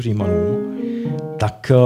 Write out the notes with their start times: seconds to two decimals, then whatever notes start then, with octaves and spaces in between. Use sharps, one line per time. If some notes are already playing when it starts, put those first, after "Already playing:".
0.20 G#3 G#4
0.49 C3
0.76 A#3
1.05 D#3